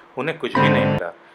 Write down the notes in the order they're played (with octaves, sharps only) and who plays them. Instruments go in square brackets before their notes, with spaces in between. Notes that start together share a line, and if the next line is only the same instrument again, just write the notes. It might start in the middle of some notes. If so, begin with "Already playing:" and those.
[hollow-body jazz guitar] C2 C4 B5 [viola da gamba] G#2 D3